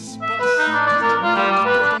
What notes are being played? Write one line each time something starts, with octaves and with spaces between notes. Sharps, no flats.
E5
B4
D#4
D4
D5
A#4
F4
G3
D5
B4
D4